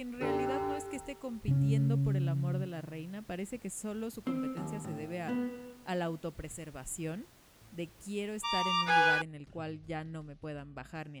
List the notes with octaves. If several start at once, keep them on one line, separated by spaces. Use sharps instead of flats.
F#2 D3 G4
C#3 C#4
C4
D#2
A2
B3
A#5 D6
B4 G#5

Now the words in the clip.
En realidad no es que esté compitiendo por el amor de la reina. Parece que solo su competencia se debe a, a la autopreservación de quiero estar en un lugar en el cual ya no me puedan bajar ni